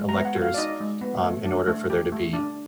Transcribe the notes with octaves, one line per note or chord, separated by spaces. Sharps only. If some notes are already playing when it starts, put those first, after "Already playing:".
Already playing: G#3
B3 A#5
F#5
F#4
F5
D5
D#4 D#5
G#3
B3
A3
D4
A3
G4
A3
D4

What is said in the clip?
electors um, in order for there to be